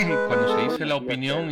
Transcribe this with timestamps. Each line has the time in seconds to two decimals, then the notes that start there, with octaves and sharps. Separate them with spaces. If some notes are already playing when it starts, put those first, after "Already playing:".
Already playing: G#3
0.09 B4
0.29 B3 B4
0.49 A4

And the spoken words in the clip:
Cuando se dice Buenos la días, opinión Pedro.